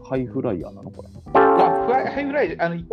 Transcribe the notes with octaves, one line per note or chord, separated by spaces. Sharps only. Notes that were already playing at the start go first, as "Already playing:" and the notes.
C#4 F4 G4 A4